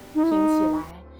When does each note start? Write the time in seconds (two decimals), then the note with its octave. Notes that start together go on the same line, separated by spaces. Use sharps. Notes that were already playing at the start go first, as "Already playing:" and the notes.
0.15 D#4
0.23 E4
0.31 D#4